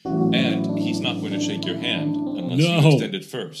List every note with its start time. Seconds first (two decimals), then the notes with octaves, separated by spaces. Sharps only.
0.05 A1 A2 F#3 F#4
0.37 E4
0.69 D4
1.31 D4
1.63 E4
1.95 D4
2.27 C4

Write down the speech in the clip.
And he's not going to shake your hand unless no, you extend it first.